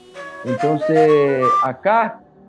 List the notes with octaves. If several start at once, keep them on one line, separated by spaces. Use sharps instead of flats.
C#5
C5
F5
D#5
F5
C#6
B4
D6